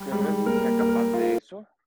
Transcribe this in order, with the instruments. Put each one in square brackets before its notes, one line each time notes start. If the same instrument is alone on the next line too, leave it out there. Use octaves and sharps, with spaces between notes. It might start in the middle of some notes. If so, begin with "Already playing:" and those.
Already playing: [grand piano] G3
[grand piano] G3 [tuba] G#3
[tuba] A#3 [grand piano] A#4
[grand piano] A#4
F4